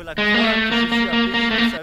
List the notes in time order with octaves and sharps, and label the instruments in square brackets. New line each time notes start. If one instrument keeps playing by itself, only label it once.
[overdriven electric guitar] G#3
A#3
A3
A#3
A#3
A#3
A#3
A3
A#3